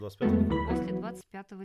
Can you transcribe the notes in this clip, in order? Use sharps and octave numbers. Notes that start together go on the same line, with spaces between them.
F2 D#3 F#3 G#3 A3 B3
D2 E3 B5
E3 F#3 B3